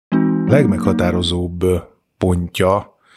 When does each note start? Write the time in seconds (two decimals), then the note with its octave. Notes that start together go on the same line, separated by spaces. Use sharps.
0.12 E3 G#3 C4 D#4 F#4
0.47 F#3 A#3 D#4
0.84 F#3 A#3 D#4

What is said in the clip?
A legmeghatározóbb pontja